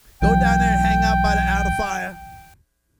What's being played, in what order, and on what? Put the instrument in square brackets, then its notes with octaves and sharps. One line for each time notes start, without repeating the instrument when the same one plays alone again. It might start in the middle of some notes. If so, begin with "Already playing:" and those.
[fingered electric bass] B1 E3 F#3 [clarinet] G5